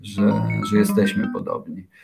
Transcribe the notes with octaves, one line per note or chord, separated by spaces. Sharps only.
G#3
A#5
C#7
E6
F#3
G3
G6
B3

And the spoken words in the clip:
że, że jesteśmy podobni